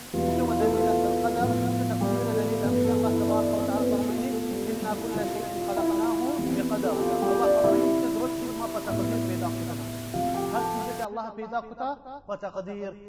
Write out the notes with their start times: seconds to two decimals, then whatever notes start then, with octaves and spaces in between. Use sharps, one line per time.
0.13 E2 B2 G3 B3 F4
0.29 E4
0.45 F4
0.60 A3 A4
0.76 F4
1.39 A2 F3 B3
2.01 G3 G4
2.32 A3 A4
2.64 G2 E3 A3 B3 B4
2.84 A3 A4
3.05 E4
3.21 E5
3.26 D4 D5
3.57 C4 C5
3.73 B3 B4
3.88 B2 A3 A4
4.09 F4
4.30 A3 A4
4.51 G3 G4
4.66 A3 A4
4.82 G3 G4
4.97 E4
5.14 F2 C3 G3 F4
5.35 F4
5.55 F4
5.77 E4
6.38 F2 E3 G3 B3
6.83 A4
6.92 G4
7.01 F4
7.22 G3 G4
7.43 D4 D5
7.63 F2 C3 G3 E4 E5
8.88 A2 G3 B3 E4 E5
10.14 C3 F3 A3 F4 F5
10.34 G4 G5
10.55 A4 A5